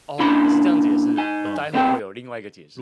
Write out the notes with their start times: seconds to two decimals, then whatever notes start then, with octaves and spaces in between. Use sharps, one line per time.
0.19 A#2 C#4 D4 E4 B5 C6
1.17 D#4 G#5
1.73 B1 B3 C4 F#5 G5